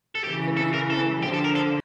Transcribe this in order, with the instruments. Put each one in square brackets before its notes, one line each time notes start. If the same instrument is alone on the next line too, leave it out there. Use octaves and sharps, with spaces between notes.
[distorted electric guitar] A4
[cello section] C#3 E3 [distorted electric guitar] G4
[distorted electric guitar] A4
A#4
A4
[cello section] D3 F3 [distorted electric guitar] G4
[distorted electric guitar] A4
A#4
A4